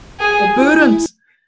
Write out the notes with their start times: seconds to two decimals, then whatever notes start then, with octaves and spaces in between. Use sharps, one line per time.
0.20 G#4
0.56 F#4
0.60 E4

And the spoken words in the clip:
opbeurend.